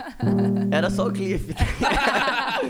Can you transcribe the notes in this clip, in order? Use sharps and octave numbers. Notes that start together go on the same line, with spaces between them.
A#2 G3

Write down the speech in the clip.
Era só o clipe.